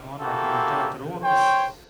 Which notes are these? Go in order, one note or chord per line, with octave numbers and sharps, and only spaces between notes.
A#3 C4 E4 F#4 G4 A4
C5 C#5 G5